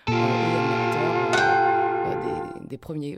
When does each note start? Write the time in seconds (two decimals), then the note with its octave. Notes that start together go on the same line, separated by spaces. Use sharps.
0.08 A#2 F4 G4 A4
1.33 F#5 G5